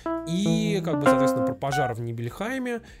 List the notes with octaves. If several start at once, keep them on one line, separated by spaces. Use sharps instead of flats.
E4
E3
D4
C4 C5 F5
F#5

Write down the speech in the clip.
и, как бы, соответственно, про пожар в Нибельхайме,